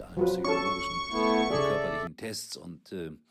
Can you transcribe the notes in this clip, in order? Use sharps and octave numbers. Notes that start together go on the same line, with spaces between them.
F3 F#3 B4
C#4 A4 C#6
A3 B3 E4
C#3 G#4 A4 D5 E5